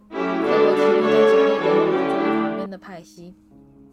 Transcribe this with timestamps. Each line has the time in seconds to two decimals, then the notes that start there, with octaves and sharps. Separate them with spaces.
0.13 F#3 A3 C#4 E4 G4
0.42 D3 G3 B3 D4 F#4 A4
0.72 G3 D4 F#4 A4
1.01 D3 A3 D4 A4 C#5
1.31 G3 C#4
1.60 E3 G3 D4 F#4 A4
1.89 D3 A3 C#4 E4 G4
2.19 D3 A3 D4